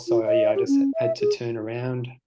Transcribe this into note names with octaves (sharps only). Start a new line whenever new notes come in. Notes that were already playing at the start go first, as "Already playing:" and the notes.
F4
D#5
G4
C#4
E5
G#4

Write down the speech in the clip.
So yeah, I just had to turn around.